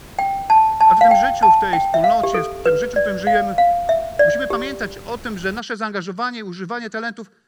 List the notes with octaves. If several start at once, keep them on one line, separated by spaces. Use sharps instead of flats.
G5
A5
A5
F5
G5
A5
G5
E5
F5
G4
A4
B4
D5
F5
F5
E5
D5
G4